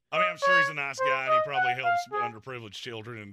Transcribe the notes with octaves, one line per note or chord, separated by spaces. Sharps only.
D#5
C#5
C5
D#5
F#5
F5
G#4